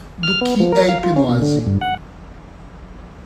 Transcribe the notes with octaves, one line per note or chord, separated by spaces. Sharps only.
F6
B3
F3
A#4
F5
F4
C#4
B2
D3
G2
F#5